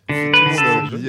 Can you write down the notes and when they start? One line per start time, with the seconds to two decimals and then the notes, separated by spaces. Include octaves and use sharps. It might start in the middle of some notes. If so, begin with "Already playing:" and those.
0.09 D3
0.34 B4
0.46 D3
0.58 A4